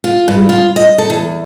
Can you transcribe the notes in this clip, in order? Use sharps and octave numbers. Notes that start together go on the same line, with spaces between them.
F4
G2
F4
D#5
A4
E2